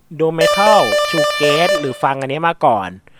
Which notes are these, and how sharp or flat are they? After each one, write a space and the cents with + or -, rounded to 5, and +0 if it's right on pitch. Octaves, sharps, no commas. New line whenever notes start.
D5 +15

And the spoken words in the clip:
doom metal shoegaze หรือฟังอันนี้มาก่อน